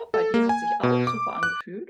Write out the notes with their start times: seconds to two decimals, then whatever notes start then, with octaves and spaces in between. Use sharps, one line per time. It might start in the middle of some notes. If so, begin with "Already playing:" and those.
0.14 A4
0.34 A#3
0.49 G#5
0.83 B2
1.07 D6
1.43 F#6